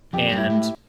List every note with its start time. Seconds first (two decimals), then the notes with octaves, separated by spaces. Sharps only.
0.13 F2 F3 G4
0.31 G2 G3
0.38 E4
0.50 A2 A3